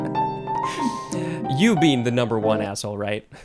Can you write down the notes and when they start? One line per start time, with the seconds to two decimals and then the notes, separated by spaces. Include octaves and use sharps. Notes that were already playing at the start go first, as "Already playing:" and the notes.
Already playing: C3 D#3 G3
0.15 A5
0.47 A5
0.55 A#5
0.63 C6
0.79 A#5
1.12 C3 F#3 C4 D#4
1.44 G5
1.77 F#5
2.42 D#3 A3 C4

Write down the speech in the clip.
You being the number one asshole, right?